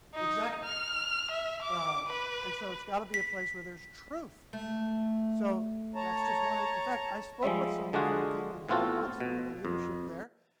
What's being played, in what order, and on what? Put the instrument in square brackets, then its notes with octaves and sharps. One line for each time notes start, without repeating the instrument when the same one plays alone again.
[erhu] D#4
F6
E5
D6
B4
[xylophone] B6
[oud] A3
[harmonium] C#5 A5 A#5
[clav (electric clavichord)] F3 G3 G#3 E5
D3 G#3 D4 F4 F#4 G#4
A2 B3 C4 F4 F#4 A4
B2
F2